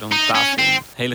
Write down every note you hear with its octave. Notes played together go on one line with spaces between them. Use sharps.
D#4
C#4
C4